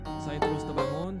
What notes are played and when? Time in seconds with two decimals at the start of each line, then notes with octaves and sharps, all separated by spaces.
0.05 D#3
0.42 D#3 A4
0.78 C#4 C5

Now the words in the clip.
saya terus terbangun